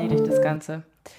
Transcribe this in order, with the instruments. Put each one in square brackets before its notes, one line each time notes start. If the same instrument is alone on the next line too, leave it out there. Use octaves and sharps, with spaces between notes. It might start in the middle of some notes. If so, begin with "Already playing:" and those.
Already playing: [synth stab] A3
[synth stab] D3 [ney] A4
[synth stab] D3 [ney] C5